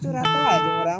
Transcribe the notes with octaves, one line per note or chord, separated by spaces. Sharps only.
A4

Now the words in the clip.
curhat aja orang